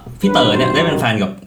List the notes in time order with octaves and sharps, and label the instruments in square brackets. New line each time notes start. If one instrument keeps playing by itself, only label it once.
[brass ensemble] G2 D#3 F#3 B4
C5